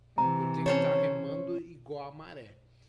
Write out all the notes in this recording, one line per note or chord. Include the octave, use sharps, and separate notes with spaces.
C3 E3 C4 A#5
C4 C#4 C5 C#5 A5